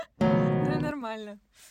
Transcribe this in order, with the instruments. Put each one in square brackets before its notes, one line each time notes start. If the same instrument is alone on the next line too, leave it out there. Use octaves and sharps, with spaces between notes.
[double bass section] C#2 B2 F3 [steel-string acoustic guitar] D#3 [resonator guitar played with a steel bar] F#3 B3 [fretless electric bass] A3